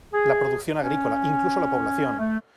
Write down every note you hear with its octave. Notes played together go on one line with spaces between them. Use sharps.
G#4
C#4
A3